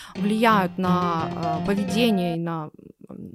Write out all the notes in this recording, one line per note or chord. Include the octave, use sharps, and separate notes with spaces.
F2 F3 G4
F2 C3 F3
F2 F3 G4
G4
F2 C3 F3 F4
G4
F4
D2 C3 F3
D4
C4
F2 C3 F3 A#3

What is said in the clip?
влияют на э, поведение и на